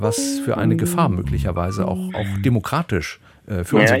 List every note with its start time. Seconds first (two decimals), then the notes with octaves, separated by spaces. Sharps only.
0.04 A#4
0.18 C#4
0.64 E3
0.83 F3
1.24 C#2
1.56 D6
1.80 F#3
2.20 G2